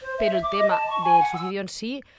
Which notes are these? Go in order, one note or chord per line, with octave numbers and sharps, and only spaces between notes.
C5
E5
E5
D6
D#5
A5
C#6
G#5
F#5
E6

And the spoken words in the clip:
pero el tema del suicidio en sí